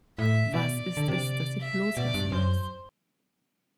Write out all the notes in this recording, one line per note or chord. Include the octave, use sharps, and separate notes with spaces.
A2 E5
B2 D5
D3
C3
E5
B2 D5
G2
F#2 C5